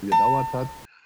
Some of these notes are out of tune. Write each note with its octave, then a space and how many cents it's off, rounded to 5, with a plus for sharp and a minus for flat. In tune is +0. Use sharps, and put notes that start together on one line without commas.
A5 +40